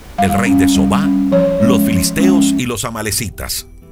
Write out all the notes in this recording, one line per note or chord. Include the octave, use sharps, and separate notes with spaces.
G3 F5
C#4
G3
C#4
F3 C#5
G#3 C#4
F3
G#3 C#4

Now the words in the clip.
el rey de Sobá, los filisteos y los amalecitas.